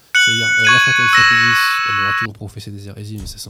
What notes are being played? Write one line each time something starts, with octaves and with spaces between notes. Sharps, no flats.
F#6 C#7 F#7
C#6 G#6 D#7 F#7
E6 A#6 E7